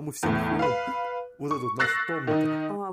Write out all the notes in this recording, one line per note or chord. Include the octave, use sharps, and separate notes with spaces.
E2 A2
B4 F5
C#6
C#6 E6 F#6 A6 A#6 C7
D#3 D#4